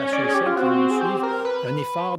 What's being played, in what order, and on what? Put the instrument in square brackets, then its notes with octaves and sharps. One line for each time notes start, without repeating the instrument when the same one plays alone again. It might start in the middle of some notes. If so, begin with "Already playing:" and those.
Already playing: [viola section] C#4
[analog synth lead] D5
G#4
G4
F4
[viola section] C4 [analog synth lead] F#4
[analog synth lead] G#4
G4
A#4
B4